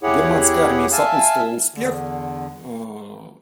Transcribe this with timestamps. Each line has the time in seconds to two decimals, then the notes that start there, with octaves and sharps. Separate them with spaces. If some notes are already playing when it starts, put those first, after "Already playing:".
0.03 E2 E4 G4 G#4 C#5 F#5
0.92 E5 F5 G#5 A5 E6
1.74 E2 D3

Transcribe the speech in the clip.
германской армии сопутствовал успех, э,